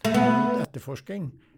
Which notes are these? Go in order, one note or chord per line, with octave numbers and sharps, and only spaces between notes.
A3
B3